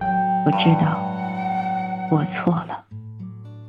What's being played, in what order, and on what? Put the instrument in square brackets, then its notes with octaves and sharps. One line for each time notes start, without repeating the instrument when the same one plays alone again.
[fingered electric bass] F#3 [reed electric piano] G5
[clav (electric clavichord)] G2 [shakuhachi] F#5